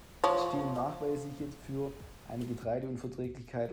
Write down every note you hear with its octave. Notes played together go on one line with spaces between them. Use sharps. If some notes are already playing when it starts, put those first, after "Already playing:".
F3 C#5